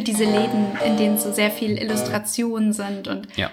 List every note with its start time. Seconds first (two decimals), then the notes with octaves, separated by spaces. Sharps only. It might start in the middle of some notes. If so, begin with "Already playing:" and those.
0.15 F3
0.25 B2 D#3
0.80 A#2 D3
1.89 G#2 B2